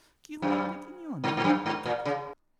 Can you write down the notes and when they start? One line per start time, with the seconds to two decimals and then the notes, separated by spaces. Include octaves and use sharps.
0.42 F#2
1.24 G#2
1.37 G#2
1.44 F#2
1.66 G#2
1.86 A#2
2.05 C#3